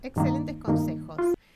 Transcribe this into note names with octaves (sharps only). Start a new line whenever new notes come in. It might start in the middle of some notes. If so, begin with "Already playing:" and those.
G2 D#3 A#3
G2 D#3 A#3
F4